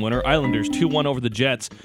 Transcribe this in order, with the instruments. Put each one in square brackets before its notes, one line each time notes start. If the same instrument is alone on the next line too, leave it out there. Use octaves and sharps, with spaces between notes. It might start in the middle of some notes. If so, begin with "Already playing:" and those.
[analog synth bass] G1 [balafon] C5
[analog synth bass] G#3 [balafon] D4
[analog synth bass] C4